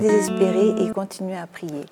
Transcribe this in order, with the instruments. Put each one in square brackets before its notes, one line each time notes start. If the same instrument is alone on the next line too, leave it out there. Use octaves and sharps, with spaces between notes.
[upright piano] F#3 [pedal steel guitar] D#4
[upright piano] F#3 [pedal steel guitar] A3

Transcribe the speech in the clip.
désespérer et continuer à prier.